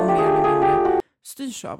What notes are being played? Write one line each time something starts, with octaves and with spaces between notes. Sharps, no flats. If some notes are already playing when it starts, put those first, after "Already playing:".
Already playing: A3 D4 F4
G4
G#4
G4
G#4
G4
F#4